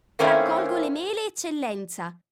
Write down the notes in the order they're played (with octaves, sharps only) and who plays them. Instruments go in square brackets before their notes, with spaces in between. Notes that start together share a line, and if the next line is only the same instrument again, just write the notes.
[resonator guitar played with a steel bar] D#3 A3 A#3 C4 C#4 E4